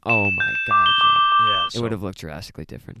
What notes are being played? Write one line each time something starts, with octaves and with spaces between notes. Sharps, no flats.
E7
E7
G6
E7
D6
G7
D6
D6
D6
G7